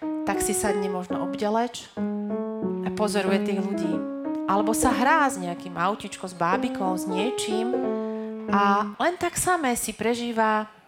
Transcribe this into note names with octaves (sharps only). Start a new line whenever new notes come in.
D#4
F#4
G#4
C#4
G#3
A3
F#3
G#3
E4
D#4
C#4
D#4
D#4
C4
C#4
C4
D#4
A4
G#4
F#4
C4
A3
G#3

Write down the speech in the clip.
tak si sadne možno obďaleč a pozoruje tých ľudí. Alebo sa hrá s nejakým autičkom, s bábikou, s niečím a len tak samé si prežíva